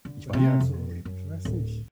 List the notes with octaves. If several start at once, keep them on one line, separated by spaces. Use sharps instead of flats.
D3
C3
F2
F#2
D1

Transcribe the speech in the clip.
Ich Bei war ja so, ich weiß nicht.